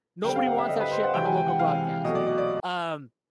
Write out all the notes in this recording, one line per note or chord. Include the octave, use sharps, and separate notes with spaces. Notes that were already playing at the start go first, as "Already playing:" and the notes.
D3 G3 C4 G5
F5
F#5
E5
D3 G3 C4 D#5
B4
C5
F#5
C3 E3 G#3 G5
G#5
G5
F#5
C3 E3 G#3 F5
B2 F#3 A3 D#5
D5
D#5
D5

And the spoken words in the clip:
Nobody wants that shit on a local broadcast. Um,